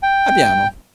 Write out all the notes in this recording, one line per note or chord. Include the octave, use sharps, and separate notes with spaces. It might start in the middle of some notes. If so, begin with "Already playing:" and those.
G5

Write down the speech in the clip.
Abbiamo